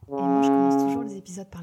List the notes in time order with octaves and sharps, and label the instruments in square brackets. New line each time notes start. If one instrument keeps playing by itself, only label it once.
[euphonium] C#3